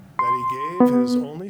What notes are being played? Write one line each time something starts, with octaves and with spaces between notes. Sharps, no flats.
C6
B3